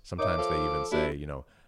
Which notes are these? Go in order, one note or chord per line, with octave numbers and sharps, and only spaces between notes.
D#4 A#4 C#5 E5 D6
F3 A4
A#3 D4 E4 F#4 G4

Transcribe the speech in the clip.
Sometimes they even say, you know,